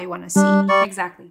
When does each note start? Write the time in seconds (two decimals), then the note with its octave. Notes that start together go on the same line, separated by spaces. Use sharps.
0.36 G3 D4
0.69 G3 D5 C#6